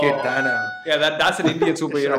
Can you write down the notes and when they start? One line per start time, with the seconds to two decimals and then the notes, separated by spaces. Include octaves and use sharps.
0.07 G#5
0.12 F#5
0.17 G#5
0.22 F#5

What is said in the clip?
kid Dana. Yeah, that that's an Indian superhero.